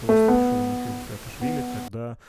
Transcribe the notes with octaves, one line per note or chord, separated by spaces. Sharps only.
A3
B3
B3